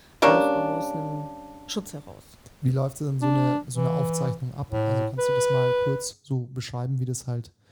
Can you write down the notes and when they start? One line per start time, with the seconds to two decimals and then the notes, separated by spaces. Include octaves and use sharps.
0.22 G3 A#3 C#4 D4
3.22 D4
3.75 E3
4.71 A2
5.19 B4